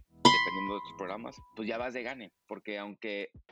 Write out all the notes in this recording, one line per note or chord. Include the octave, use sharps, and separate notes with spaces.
B5 C6